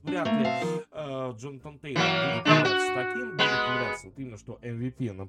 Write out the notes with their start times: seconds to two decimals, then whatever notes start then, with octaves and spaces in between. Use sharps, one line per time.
0.07 D4
0.25 A3 A#3
0.44 B2 C4 E5 F5 A5
0.61 D#3 F3 F4
1.96 E3 F#3 A#3
2.45 D3 G#3 D4
2.65 F#4
3.39 G#3 B3 B4